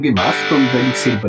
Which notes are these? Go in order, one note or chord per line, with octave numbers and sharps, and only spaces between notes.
D3 G3